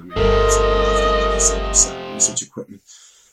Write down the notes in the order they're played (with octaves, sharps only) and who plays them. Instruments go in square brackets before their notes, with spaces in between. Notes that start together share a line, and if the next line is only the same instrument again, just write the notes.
[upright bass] G1 G3 [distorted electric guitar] C3 F3 [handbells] A4 A#4 [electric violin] D#5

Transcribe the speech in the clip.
I mean, I absolutely loved it. Like I said, you're selling research equipment.